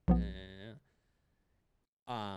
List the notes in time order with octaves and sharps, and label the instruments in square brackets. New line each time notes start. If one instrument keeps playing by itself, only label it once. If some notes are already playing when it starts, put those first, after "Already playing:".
[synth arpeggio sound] B1 F3 B3